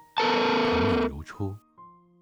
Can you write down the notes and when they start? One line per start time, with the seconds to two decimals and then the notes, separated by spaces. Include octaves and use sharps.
0.18 B3 A4 A#4 A5